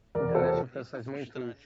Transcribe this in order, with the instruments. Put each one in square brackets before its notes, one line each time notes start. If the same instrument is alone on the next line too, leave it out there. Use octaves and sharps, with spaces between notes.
[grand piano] E2 [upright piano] A#4 D5
[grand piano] C3 [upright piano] A4 C5